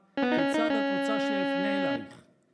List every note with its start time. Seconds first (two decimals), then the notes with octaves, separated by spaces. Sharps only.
0.17 C#4
0.23 B3
0.32 D#4
0.39 C#4
0.54 D#4
0.70 C#4